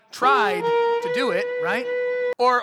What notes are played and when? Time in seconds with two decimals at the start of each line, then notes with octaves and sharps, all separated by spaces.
0.22 G#4
0.62 A#4
1.02 B4
1.83 B4